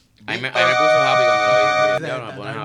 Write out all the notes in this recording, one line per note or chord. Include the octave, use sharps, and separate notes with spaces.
D#5 F#5 D6